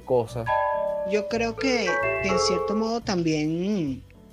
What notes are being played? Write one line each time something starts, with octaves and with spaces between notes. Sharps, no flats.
D5 D#5 G5 A5 B5 G#6
D5
A4 B4
F4 C#5 G#5 C#6 G6 B6
G4 E5 C7 E7
G#4 A4 C5 G#5 C#6 E6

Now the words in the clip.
cosas. Yo creo que, que en cierto modo también,